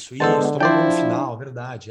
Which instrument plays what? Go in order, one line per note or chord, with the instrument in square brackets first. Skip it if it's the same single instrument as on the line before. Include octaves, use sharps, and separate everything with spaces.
[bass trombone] D3 [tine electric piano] G#3 B3 [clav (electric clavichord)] A4 C5 A5
[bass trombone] F3 [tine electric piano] D4 [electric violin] E4 [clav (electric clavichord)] C5 D5 G5